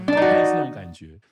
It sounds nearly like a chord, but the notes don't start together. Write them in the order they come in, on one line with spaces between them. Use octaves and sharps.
D4 D5 D#4 F#4